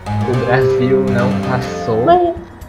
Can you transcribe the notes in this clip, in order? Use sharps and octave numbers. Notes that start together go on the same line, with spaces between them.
G#2
A#2
C3
G2
G2
F2
G2
F2
F2